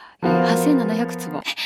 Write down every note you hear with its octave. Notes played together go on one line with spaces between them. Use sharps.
F3 B3 F#4 A#4 F5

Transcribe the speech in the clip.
えー、8700坪。